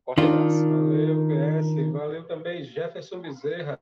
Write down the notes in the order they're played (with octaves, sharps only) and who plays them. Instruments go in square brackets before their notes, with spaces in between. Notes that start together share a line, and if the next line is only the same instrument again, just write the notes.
[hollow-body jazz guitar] D#3 D4 F4